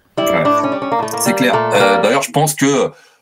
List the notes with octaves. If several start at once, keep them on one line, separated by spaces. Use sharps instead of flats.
G3 E4
A2 D4
C#4
G3
C#4
A#3
A2 A3
A#3
G3
A#2 A3
A3
G3 A#3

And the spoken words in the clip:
Ouais, c'est clair. Euh, D'ailleurs, je pense que